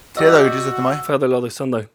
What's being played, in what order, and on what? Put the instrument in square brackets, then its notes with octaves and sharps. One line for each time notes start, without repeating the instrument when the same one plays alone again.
[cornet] F#4 [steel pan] G4 D5 D#5 [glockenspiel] E6